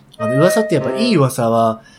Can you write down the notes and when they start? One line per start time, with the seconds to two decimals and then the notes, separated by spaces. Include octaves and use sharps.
0.20 D#5
0.79 C3